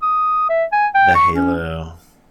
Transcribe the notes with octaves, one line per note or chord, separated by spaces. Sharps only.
D#6
E5
G#5
G5
C#6
C#4